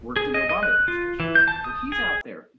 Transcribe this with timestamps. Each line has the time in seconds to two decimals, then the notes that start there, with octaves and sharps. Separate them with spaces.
0.16 G#4
0.34 D#5
0.49 D#5
0.63 F#6
0.88 F4
1.20 E3
1.35 G6
1.48 A5
1.64 D#6
1.92 G#4